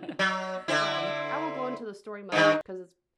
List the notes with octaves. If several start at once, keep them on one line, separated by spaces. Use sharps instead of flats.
F#3
D3 C4 E4
G2 D#3